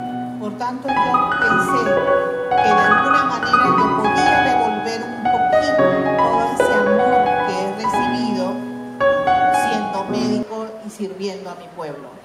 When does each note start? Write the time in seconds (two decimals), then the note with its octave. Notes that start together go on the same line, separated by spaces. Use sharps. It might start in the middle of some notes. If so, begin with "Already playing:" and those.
Already playing: B2 F#5
0.88 G#5
0.97 B5
1.14 D#6
1.32 F#6
1.42 F#6
1.50 C#3 F#3 D#6
1.68 C#6
1.86 C#5
1.97 B4
2.07 C#5
2.51 F#5
2.58 G#5
2.71 C#6
2.78 G#6
2.84 F#6
2.91 D#6
2.98 F#6
3.10 D#6
3.43 F#6
3.53 D#6
3.64 C#3 F#3 C#6
3.78 B5
4.04 G#5
4.18 F#5
4.26 G#5
4.35 F#5
5.25 F#5
5.53 D#5
5.79 C#3 F#3 C#5
5.92 D#5
6.06 G#5
6.19 B5
6.33 G#5
6.60 B4
6.86 C#5
6.99 F#5
7.12 F#5
7.26 G#5
7.40 B5
7.84 B5
7.93 B2 G#3 G#5
9.00 C#5
9.27 F#5
9.54 G#5
10.08 B2 G#3